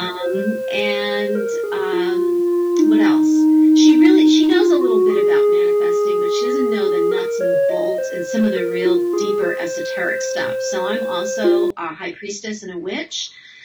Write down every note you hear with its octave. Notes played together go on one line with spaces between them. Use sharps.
C5
C5
A#4
G#4
F4
D#4
F4
F#4
G#4
A#4
C#5
D#5
C5
C5
A#4
F4
G#4
C5
F4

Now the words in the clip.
Um, and um, what else? She really she knows a little bit about manifesting, but she doesn't know the nuts and bolts and some of the real deeper esoteric stuff. So I'm also a high priestess and a witch.